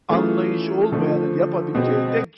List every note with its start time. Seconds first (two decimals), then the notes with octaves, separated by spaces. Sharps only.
0.10 E3 A3 C#4 F4 G#4
0.92 D3 F3 A3
1.75 B2 G#3 C4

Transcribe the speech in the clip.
anlayışı olmayanın yapabileceği tek